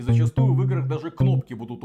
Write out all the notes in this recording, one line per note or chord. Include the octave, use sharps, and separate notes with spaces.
A#2
C3
C3